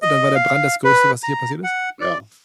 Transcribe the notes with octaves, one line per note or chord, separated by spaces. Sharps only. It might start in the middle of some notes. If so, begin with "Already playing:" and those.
D#5
F5
B4
A#5
F#5
D5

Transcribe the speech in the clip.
Dann war der Brand das Größte, was hier passiert ist? Ja,